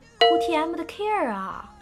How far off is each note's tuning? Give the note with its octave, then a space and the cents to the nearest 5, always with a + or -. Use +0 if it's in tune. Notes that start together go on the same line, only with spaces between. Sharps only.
A#4 -15 F5 +0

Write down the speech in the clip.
who tm 的 care 啊？